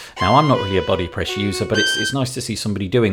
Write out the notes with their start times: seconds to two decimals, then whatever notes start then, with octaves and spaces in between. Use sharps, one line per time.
0.17 C6
0.56 B4
1.26 F#4
1.74 G6